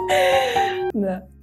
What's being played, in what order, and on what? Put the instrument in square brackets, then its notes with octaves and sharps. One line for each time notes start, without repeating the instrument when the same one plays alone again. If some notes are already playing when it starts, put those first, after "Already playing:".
Already playing: [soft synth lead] F#4 [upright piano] A#5
[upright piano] F#5
G5
[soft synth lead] F#4 [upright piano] G5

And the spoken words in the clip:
Да.